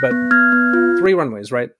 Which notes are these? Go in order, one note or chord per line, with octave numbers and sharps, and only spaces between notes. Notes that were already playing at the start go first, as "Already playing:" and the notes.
Already playing: F#6 A#6
B3
B3 F6 G#6
B3
F4